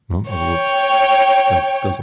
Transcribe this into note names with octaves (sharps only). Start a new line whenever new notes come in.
C#5 G5